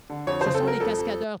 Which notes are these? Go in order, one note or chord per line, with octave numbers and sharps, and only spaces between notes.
D3
F2 C#5
C#3 C5
A4
F#3 A#4
F2 A4
F2